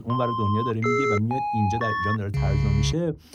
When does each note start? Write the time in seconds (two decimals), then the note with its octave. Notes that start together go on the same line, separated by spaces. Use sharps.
0.10 C6
0.82 G#4 E6 C7
1.31 G#5
1.81 C#6 A6
2.34 C2 C#3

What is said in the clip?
اون ور دنیا داره میگه و میاد اینجا در ایران داره ترجمه میشه